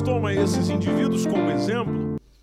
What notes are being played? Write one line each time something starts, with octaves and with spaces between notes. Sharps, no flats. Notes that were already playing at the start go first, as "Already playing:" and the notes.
Already playing: G2 D3 G3 A#3
G2 F3 A3 D4
C4
D4
C3 F3 A3 D4
D#4
A#2 G3 A#3 D4 F4
F2 D3 F3 A3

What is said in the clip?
toma esses indivíduos como exemplo